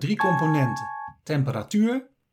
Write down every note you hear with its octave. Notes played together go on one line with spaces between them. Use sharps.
G#5 A5 C#6 G#6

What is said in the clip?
drie componenten: temperatuur,